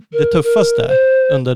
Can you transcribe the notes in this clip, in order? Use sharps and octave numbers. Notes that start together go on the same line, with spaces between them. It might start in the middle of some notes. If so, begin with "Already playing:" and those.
A#4
A#4
C5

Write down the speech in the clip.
det tuffaste under